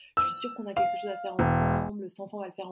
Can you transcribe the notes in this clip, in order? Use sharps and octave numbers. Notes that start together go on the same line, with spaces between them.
E6
F5
E1